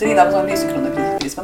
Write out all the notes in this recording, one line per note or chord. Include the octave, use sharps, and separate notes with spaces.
D2 D3 D4
E4
G4